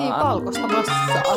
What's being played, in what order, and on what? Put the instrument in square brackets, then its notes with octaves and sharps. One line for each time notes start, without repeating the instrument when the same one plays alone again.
[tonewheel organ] G#2 D#4 F4
B3 G4 A#4
[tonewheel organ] A#3 C#4 D4 [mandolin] F5 B5
[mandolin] G#4 A4
[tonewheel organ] C#3 C6 A6 [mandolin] F5 G5 D#6
[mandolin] C#5 A#5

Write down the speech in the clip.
Niin, valkoista massaa.